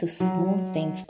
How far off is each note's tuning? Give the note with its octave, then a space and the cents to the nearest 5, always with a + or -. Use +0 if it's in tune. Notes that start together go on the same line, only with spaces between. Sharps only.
F#3 +10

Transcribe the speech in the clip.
to smooth things